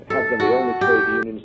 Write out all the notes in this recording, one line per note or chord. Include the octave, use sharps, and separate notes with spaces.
A4
F#4
G4